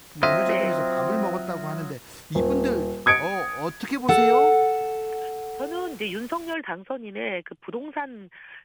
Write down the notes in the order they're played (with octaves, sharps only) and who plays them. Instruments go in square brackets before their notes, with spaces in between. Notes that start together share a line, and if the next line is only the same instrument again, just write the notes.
[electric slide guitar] F#3 F4 D#5 [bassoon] C4 [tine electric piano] E5
[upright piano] D#1
D#6 G#6 C#7 D7
[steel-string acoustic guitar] A4 F#5